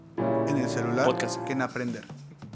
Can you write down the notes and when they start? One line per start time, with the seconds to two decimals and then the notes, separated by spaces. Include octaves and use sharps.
0.18 A#2 C#3 G3 C#4 E4
0.61 D3
1.05 F3